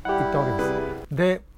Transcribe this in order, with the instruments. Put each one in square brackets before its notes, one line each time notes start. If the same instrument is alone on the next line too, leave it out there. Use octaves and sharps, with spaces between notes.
[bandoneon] G3 E4 [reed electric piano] G4 F#5
[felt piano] C3 G#4 B4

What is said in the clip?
いったわけです。で